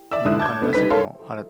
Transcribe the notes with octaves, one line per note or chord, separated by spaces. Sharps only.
D5 E5 E6
G#2 D3 E4 D#6 F#6
A5 D6 G6 G#6
A3 B3 D4
G3 D#4 B4 B6
A4 A#4 C#5 F5 C6